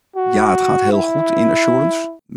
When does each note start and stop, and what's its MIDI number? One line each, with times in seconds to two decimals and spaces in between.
0.16 0.91 66
0.92 2.17 64